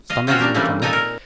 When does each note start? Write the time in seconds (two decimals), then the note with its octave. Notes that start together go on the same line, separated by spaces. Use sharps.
0.10 D#5 F5
0.27 C4 C#4 F4 F#4 C5 C#5
0.39 D4 G4 A#4
0.54 C#3 E3 G3 A3 A#3 C4
0.82 A#2 D#4 A4 G#5 A#5
0.93 A#4